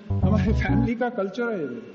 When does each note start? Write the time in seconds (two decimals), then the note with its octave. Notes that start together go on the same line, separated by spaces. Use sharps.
0.10 G2
0.22 A1 F2 C#3 F#3
0.48 C#2 B2
0.68 B1 B2 C#4